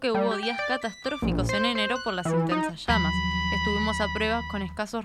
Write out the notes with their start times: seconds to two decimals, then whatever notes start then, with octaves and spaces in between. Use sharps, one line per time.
0.14 G3
0.31 G4
0.43 G5
0.59 D5
0.82 B6
1.05 D6
1.22 A#1
1.49 C5
1.75 C5
1.96 F#6
2.25 E3
2.52 D#4
2.88 D#2 F3 F#3 B5